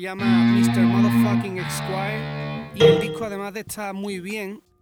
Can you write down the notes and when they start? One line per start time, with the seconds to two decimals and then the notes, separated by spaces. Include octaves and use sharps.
0.19 A#2
1.58 D2
2.80 D#3 A#4